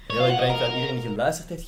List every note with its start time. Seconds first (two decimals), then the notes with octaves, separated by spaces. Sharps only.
0.10 C#5
0.20 F4
0.30 F#5
0.40 D#5
0.50 A#4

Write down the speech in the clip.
Heel erg bedankt aan iedereen die geluisterd heeft.